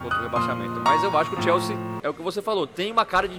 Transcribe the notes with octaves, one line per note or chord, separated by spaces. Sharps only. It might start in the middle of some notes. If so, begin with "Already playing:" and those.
Already playing: F2 C#3 F3 C#6 F6
D#6 F#6
A#2 F3 C6 D#6
A#5 C#6
A2 F3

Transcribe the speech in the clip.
contra o rebaixamento. Mas eu acho que o Chelsea, é o que você falou, tem uma cara de